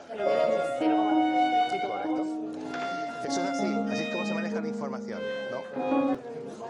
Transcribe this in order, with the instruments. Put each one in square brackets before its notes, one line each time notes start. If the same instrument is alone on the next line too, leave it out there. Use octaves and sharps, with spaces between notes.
[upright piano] D#5 [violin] F5
[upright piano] C#5
D#5
C#5
[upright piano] D#4 [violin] F#5
[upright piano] D#4
D#4
[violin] F5
[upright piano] C#4 [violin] F5
[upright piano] C4
G#3
A#3
[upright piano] A#3 [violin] D#5
[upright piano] G#3
A#3
[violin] C5
[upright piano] C4 [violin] G#4
[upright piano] C#4